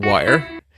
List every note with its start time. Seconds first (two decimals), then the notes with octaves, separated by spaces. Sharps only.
0.03 F#4
0.28 E4